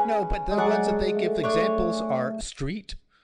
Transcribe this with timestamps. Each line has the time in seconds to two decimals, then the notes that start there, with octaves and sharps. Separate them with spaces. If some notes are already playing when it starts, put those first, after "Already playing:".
Already playing: G#3 C#4 G#4 B4
0.51 G#3
0.57 F#3 G#4 D5 F#5 A5
0.86 G#3
1.15 A3
1.43 A3 D4 G#4 C#5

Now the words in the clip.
No, but the ones that they give examples are Street,